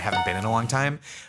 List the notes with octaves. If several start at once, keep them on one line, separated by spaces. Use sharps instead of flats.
D5 F#5 A#5